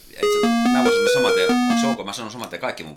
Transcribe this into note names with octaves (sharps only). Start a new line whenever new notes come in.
G#4
A#3
B3
A#4
B4
A#4
B3
A#3